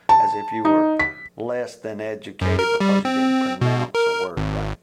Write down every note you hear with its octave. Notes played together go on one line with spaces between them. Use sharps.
A5
D#4
B6
F#2
A#4
G3
C4
B2
A#4
G#1